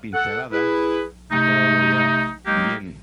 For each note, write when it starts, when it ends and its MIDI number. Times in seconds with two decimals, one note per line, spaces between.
0.14 0.39 69
0.14 0.39 78
0.53 1.04 64
0.53 1.04 68
0.53 1.04 71
1.30 2.30 48
1.30 2.30 57
1.30 2.30 63
2.46 2.73 54
2.46 2.73 56
2.46 2.73 58
2.46 2.73 63
2.46 2.73 67